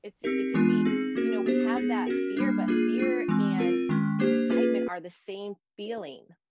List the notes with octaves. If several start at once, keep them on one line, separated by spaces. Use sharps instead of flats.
C4 D#4 G4 A#4
E3 G#3 B3 D4 F4
C4 D#4 G#4
A#3 C#4 F#4 A#4
B3 D4 G4 C5
B3 D#4 G#4
C#4 F#4 A#4
G3 A#3 D4
A#3 D4 F4 G#4
A3 D4 F4
E3 G#3 C4
C4 F4 A#4
D#3 G#3 C#4
A#3 D4 G4 C5
A#3 C#4 F4 G#4 B4